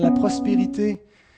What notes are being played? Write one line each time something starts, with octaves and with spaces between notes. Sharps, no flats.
B3 C#4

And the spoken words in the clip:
la prospérité.